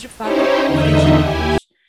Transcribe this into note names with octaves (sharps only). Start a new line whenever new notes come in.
C#4 D#4 E4 G4 C5 C#5
E2 D3 D#4 D#5 E5
D#2 E4 G4 G#5